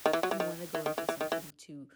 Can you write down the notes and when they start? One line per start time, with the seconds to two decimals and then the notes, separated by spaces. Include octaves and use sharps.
0.06 D#3
0.13 E3
0.23 F#3
0.31 E3
0.40 D#3
0.75 E3
0.86 D#3
0.98 E3
1.09 E3
1.21 D#3
1.32 E3